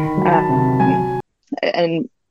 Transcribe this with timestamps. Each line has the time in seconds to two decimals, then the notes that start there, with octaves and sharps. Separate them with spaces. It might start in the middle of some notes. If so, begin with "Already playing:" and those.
Already playing: D#3 B5
0.17 F#3
0.33 A5
0.49 C3
0.80 F#3 G#5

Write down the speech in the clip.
um, and